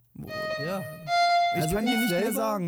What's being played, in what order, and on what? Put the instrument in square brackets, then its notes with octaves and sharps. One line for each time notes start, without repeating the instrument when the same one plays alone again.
[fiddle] D#5
F5
F#5